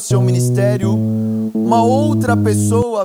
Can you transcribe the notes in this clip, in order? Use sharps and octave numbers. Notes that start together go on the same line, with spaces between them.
B2
A2
A2
A#2
A2
G#2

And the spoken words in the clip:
seu ministério, uma outra pessoa